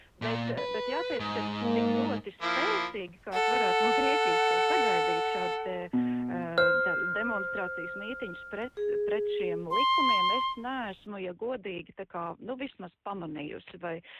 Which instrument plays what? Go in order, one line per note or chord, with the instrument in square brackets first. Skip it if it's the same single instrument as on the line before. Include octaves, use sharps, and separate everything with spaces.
[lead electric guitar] A#2
B4
G#2
[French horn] A#3
[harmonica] F3 A#3 E4
[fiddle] A4 [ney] F#5
[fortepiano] B2
[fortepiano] C5 [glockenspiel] F6
[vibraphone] G#4
[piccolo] C6